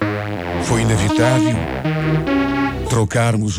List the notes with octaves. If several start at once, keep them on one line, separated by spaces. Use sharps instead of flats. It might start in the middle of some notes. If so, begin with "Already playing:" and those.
G#2
F2
A1
D#4
E2
C2
D#3
C#4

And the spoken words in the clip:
Foi inevitável trocarmos